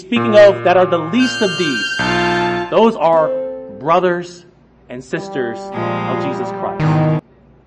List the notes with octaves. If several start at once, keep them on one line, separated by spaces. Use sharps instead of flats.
A#2
F6 G6
B1 F4 A5
C4 A4
G3
A#2 F3 G#3
G#2 B2 D#3 E3